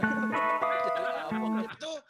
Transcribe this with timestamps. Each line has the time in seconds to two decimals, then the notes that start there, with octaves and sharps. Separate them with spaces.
0.03 A3 F#6
0.32 D#4 A4 B4 E5 C#6
0.62 B4 E5 F5 D6 D#6
1.31 A3